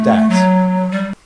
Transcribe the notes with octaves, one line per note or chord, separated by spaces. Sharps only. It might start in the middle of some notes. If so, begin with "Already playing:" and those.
Already playing: A3
F#3
G3